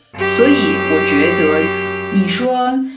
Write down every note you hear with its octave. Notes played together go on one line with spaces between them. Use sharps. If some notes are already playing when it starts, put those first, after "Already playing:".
F#2 G4